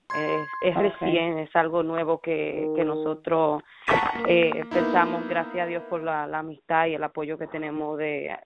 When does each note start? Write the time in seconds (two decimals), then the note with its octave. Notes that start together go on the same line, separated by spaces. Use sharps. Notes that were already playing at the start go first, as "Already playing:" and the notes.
0.10 C6 G#6
2.53 D#3
3.87 F#5 A5 A#5 C#6 B6 D#7
4.15 A#3
4.71 A#3 B3 D#4 E4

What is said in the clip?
Es, es recién, es algo nuevo que, que nosotros eh, pensamos, gracias a Dios por la, la amistad y el apoyo que tenemos de